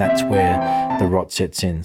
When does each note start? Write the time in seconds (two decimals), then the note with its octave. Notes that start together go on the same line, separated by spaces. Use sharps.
0.04 C3 E5
0.32 G5
0.47 E3 C4 E4
0.61 G5
0.90 C3 A5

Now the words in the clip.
that's where the rot sets in.